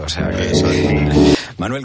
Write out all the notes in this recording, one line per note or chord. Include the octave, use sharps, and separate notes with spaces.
F#1
F#2 D#3 F#3 A3
D2
C#3 F#3 A3 D4